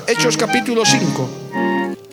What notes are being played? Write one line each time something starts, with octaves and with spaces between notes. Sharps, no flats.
D#3 G#3 D#4 A#4
G5
C#3 F3 G#3 D#4 G#5
G3 A#3 C#4 F4 A#5